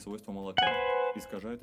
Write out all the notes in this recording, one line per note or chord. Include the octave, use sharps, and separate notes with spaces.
B4 C5 F#5 G#5